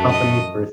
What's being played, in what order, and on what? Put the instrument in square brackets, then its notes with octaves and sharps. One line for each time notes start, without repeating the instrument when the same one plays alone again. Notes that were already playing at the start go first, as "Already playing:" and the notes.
Already playing: [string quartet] F#2 F#3 A3
D#5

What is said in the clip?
company for